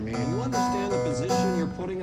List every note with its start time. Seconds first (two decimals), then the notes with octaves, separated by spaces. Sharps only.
0.14 B2
0.53 F#3 B3
0.91 B2
1.29 F#3 B3